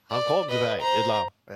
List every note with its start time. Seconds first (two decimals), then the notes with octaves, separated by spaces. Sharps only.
0.11 D5
0.49 B4 D#5
0.81 C5 A#5